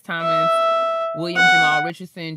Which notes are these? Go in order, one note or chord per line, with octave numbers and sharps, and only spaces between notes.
E5
F#5